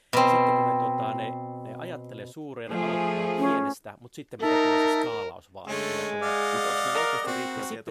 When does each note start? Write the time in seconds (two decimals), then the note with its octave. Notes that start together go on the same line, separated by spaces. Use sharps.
0.13 B2 C4
2.69 F3 A3 G#4
3.38 C#4
4.42 D#4 A#4 E5 A5
5.67 D3 G#3 A3 C#4
6.22 D5 D#5 F5 F#5
6.94 A#4
7.27 C4 F#4